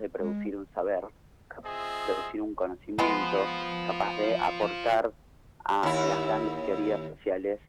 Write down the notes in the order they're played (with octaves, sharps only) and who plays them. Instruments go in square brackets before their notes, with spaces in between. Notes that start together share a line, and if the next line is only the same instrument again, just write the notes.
[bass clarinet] G#3
[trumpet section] C4 F4 G#4 D#5 E5
[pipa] G#3 B3 [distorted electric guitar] F4 C5
[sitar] D#2 E4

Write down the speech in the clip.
de producir un saber, capaz de producir un conocimiento, capaz de aportar a las grandes teorías sociales